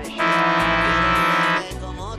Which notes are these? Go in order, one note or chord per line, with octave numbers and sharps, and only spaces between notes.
E3 F3 D#4 E4